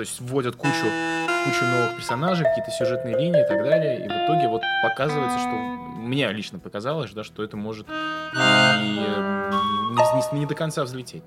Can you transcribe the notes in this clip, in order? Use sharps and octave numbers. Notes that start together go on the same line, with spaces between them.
E3
F4
A#5
F5
E5
C5
C5
D5
E4
D#5
F4
G5
B3
D#4
C3 D#4 F5 F#6
G3
C#6
D#5 A5 A#5 D#6